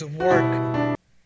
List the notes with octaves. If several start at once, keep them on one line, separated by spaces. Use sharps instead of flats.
F#4
B2 G3 E4
D4